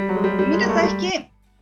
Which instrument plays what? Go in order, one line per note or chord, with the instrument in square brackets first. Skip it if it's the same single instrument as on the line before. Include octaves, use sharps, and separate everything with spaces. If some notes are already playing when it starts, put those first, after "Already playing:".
Already playing: [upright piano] G3
F#3
G#3
G3
G3
G#3
A#3
A3
G#3
G3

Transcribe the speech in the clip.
Mira, ¿sabes qué?